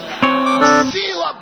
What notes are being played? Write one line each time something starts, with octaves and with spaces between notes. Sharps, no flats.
C4 C#5
D6
D4 A4 D5